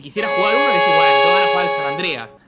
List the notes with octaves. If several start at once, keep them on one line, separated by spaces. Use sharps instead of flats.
G#4 C#5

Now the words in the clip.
quisieras jugar uno, decís, bueno, tengo ganas de jugar el San Andreas.